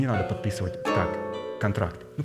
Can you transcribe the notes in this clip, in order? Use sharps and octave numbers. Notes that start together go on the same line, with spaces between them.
F3 F#3 A4 C5 F5 F#5
C#2 F#2 D4 D#4 A4 C#5 G#5
B1 B5 D6